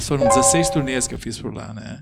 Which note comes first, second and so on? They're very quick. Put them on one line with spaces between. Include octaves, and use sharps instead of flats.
C#5 G5 C6